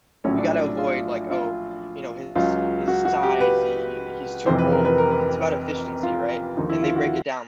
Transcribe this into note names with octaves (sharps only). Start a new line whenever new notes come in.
A#1 A2 F#3 C#4
D4
F4
F4
C#2 C#3 F#3 F4
F#4
F#4
G4
B4
F1 F2 C3 E3 C5
B4
A#4
B4
A#4
B4
F4
D#2 D3 F3 D#4
E4
F4
F#4